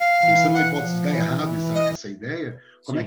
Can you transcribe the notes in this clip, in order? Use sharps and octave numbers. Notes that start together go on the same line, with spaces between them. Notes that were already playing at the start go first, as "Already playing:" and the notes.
Already playing: F5
E3
F#5
F3
E3
E3
D#5